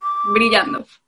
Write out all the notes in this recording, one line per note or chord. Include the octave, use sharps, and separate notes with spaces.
D6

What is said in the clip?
brillando.